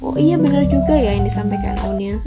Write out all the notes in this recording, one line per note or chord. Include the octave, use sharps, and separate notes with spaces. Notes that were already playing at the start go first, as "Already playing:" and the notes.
Already playing: C4
D3 D5
F#3 B4
D5
D2
E5
B1 F#5
G5
A2
F#5
G3 F#5
G5
B1
F#5
E5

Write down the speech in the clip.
oh iya benar juga ya yang disampaikan audiens.